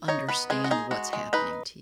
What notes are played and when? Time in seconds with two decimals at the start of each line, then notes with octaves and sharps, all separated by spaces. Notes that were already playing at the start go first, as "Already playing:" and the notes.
0.08 D#4 C#5
0.28 B3 B4
0.50 G#3 G#4
0.64 F#4
0.71 D#4 G#4
0.91 G#3 F#4
1.13 G#3
1.33 D#4 B4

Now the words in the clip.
understand what's happening to